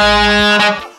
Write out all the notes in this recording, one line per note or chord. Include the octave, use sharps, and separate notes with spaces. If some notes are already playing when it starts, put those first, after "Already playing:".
Already playing: G#3
G#3